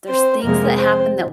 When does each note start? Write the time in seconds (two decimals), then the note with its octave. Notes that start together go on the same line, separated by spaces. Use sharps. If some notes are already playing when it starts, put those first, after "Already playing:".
0.09 C4 C5
0.44 F2 C3 F3 G#3 A#3 A#4
0.78 C4 C5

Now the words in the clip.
There's things that happen that